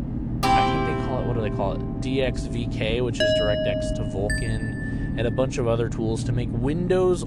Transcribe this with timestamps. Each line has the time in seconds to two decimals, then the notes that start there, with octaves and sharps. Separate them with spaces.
0.43 C4 E4 G4
3.20 D#5
4.30 A6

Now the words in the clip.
I think they call it, what do they call it? DXVK, which is DirectX to Vulkan, and a bunch of other tools to make Windows